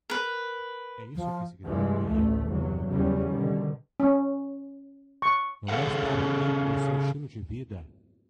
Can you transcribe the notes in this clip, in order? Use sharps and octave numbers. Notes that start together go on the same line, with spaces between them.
A#4 B4
F3
G2 C3 E3 F3 G#3
A1 D2 A3
G1 E2 C3 F#3
E2 C#3 F#3 G3 C#4
B2 D3 D#3
C#4
C#6
C#3 C#4 G#4 A4 F5 F#5